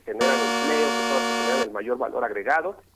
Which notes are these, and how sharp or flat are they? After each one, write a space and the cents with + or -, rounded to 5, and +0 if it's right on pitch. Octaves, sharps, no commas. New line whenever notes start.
A#3 +0 F#4 -15 D5 -35